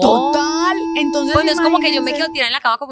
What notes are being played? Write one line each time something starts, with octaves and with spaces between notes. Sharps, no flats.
E4 A5